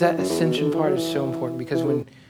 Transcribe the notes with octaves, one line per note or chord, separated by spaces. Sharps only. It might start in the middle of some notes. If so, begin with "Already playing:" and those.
F#3
E3
F#2
E2
B2
D3
E3
F#3
E3
E3
D3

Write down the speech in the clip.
that ascension part is so important because when,